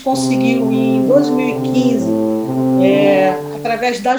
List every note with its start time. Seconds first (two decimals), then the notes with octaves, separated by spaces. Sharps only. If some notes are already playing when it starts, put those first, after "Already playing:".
0.13 C3
0.60 C3
1.06 D3
1.51 C3
1.98 A2
2.45 C3
2.90 D3